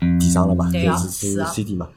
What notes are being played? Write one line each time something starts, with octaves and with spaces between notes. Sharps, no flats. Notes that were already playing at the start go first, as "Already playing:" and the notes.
F2